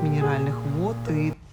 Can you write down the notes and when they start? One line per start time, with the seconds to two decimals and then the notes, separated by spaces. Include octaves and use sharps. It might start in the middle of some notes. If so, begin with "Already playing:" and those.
Already playing: A#2 G4
0.21 G#4
1.07 A#4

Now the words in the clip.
минеральных вод, и